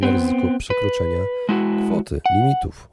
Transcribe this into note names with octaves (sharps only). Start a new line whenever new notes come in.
B3 C4
B4
G#3 E4 F#4
F#5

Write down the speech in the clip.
na ryzyko przekroczenia kwoty, limitów